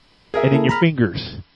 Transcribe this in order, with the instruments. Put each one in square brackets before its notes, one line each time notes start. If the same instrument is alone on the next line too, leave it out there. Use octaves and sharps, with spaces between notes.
[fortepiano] G#4 A#4 E5
[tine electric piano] A#3 E4 A4
A#5 B5 F6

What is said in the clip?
and in your fingers